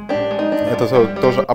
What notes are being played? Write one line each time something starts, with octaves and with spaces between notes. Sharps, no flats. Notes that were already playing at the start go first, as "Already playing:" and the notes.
Already playing: G#3
D4 G4
G#3
D#4
D4
F4
G#3
G3 G4
G3
G4